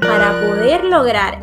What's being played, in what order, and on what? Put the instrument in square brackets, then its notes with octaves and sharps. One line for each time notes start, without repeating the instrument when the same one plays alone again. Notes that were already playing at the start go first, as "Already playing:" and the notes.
[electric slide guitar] F3 [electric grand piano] A#4 D5 [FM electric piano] F#6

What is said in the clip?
para poder lograr